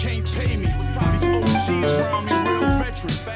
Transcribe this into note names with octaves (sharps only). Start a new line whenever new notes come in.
E3
F4
A2
G5
F3
D3
D5
C6
E4
F4
C#4